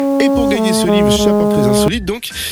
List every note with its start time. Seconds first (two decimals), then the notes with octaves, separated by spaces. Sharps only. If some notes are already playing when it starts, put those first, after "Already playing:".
Already playing: C#4
0.55 A3
0.87 G#3
1.18 G#3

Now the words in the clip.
Et pour gagner ce livre, Chat portraits insolites, donc,